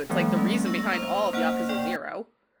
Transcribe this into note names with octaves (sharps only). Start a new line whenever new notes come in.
E3 F#3 G#3 A#3 C4
A3 A#3 C#4
C#6 E6 A#6
C5 A#5 D#6 F7
A#3 C5 F#5 F6
D5 G5 C#6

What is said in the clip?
It's like the reason behind all of Yakuza 0.